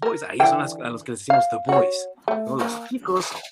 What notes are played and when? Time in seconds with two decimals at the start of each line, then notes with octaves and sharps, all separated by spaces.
0.02 A#4
0.40 D3 E3 G5
1.30 F5
1.69 F#4 C#5
2.28 A3
2.61 A#3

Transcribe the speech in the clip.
boys, a ellos son a los que les decimos the boys, ¿no? los chicos